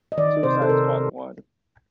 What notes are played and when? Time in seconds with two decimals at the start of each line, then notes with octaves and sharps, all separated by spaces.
0.12 D#5
0.17 D#3 D5
0.43 C3 C5
0.62 A4
0.69 C3 A#4